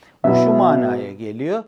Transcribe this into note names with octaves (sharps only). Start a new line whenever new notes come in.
B2 F#3 B3 E4 E5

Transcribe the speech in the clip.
Bu şu manaya geliyor.